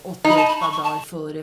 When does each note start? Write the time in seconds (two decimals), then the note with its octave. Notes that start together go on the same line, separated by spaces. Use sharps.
0.25 D#4 B5
0.37 A5
0.49 B5
0.61 C#6
0.72 C#6
0.84 A5